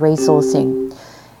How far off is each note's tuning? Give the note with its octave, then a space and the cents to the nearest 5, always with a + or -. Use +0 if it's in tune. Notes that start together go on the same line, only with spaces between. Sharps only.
C4 +25 G4 -10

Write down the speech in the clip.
resourcing.